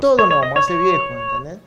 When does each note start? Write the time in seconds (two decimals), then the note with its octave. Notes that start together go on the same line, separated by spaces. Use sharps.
0.19 C#5
0.31 C#5
0.43 D#5
0.56 C#5
0.68 C#5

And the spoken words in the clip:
todos nos vamos a hacer viejos, ¿entendés?